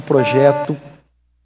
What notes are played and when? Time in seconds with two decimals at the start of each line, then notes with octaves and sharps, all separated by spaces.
0.18 D4